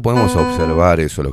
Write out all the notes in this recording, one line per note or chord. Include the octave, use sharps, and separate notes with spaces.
B3
B3
B3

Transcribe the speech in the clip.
podemos observar eso, lo